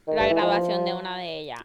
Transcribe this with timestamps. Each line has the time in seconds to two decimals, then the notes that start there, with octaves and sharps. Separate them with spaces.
0.08 D#3
0.19 G2
0.30 E3
0.42 F3